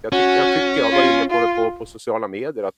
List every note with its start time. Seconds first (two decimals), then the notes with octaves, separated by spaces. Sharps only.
0.12 C#4 F#4
0.91 F4
1.30 F4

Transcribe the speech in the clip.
Jag, tyck, jag tycker, jag har varit inne på det på, på sociala medier, att